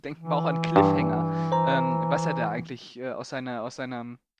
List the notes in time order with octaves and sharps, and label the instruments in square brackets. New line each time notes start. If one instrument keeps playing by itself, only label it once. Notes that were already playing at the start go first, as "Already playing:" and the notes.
[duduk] E3
[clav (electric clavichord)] G2
[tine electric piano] C5 A#5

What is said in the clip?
Denken wir auch an Cliffhanger, ähm, was er da eigentlich äh, aus, seiner, aus seinem